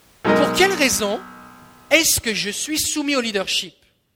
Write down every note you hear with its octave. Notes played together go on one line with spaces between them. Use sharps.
B1 G#3 D#4 A#4 D#5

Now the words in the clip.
pour quelle raison est-ce que je suis soumis au leadership?